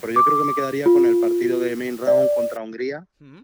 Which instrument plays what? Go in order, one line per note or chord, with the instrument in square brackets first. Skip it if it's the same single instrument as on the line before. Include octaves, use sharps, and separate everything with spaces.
[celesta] D6
F4
D5